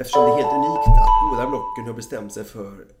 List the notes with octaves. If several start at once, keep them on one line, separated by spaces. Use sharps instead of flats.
A4 D5 F#5 B5
A5
A5
A5
B5